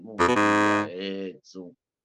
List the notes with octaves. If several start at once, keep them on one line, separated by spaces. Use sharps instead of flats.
F2
B2
G#2